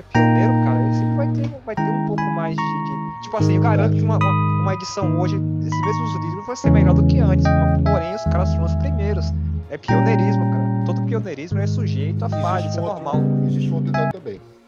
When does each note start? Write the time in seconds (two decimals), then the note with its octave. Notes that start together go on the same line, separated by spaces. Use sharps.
0.15 A#2 A#3 D#4 G5 A#5
1.77 D#3 G#3 C#4 E4 G5 A#5
2.18 G#5 B5
2.58 A#5 C#6
3.40 G#2 D#3 G#3
4.21 B5 D#6
5.02 G#2 D#3 A#3 D#4
5.72 B5
5.83 A#5 C#6
6.64 E2 C#3 E3 G#3 C#4
7.45 D#5 G5
7.86 E5 G#5
8.26 E2 D#3 G#3
9.88 A#2 G3 C#4 G5 A#5
11.51 G#2 D#3 G#3
12.32 D#5 G5
13.13 C#3 G3 B3
13.94 E5 G#5